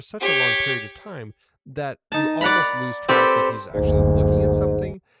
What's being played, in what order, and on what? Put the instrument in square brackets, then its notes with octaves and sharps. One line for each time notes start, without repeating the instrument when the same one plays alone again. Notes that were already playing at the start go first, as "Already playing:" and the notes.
[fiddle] G4 C#5
[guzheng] D#4 A5
D5 F#5 A#5 B5
C4 G4 A4 B4 G5
[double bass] F#1 D2 [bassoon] G#2